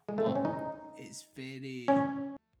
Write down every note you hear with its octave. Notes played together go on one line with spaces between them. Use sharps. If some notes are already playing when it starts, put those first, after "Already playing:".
G#3
A3
C4
C#4
D#4
C#4